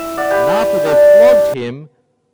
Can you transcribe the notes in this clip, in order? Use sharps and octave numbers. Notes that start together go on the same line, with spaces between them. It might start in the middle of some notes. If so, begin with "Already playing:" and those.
Already playing: C#4 E4 E5
D5 F#5
G4 B4
G3 D4